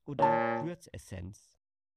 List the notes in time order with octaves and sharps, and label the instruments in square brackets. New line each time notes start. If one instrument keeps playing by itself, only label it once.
[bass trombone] A#2 [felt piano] C#5 A5